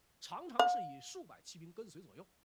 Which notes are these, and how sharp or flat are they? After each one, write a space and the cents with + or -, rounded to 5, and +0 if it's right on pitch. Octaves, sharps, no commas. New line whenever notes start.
F5 +45